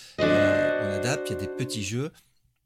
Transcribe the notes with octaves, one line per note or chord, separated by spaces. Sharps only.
D4 F#4 C5 D#5